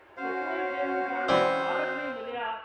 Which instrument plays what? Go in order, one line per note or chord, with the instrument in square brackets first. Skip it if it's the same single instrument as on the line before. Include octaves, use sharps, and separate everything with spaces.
[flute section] C#4 F#4 [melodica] C5 F5
[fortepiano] E3 D5 E5 [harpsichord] C4